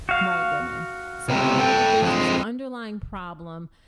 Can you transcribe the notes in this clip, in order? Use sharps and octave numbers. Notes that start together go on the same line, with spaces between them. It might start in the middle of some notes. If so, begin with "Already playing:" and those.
F#4 F5
C#2 C3
A4 G5
F2 G#3